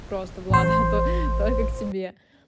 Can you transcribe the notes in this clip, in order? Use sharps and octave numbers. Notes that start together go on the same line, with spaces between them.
A1 C5